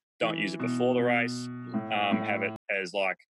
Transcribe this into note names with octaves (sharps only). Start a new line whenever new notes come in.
E3
B2
B2
A2
A2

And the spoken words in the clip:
Don't use it before the race. Um, have it as like